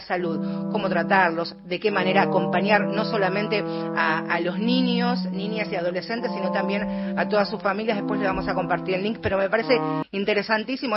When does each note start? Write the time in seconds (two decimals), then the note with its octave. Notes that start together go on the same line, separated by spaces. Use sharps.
0.18 E3 G3
1.89 D#3 G3
2.75 E3
3.61 G#3
4.46 F#3
5.33 E3
6.18 F3 G3
7.03 F3
7.89 E3 C4
9.61 D#3 C#4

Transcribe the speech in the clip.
salud, cómo tratarlos, de qué manera acompañar no solamente a, a los niños, niñas y adolescentes, sino también a todas sus familias. Después les vamos a compartir el link, pero me parece interesantísimo